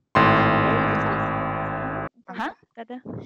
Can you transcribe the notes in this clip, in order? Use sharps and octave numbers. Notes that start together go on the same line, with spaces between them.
G#1 A2 C6